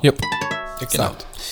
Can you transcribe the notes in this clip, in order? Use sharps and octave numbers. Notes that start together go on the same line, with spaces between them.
B5
A5
C#5
E5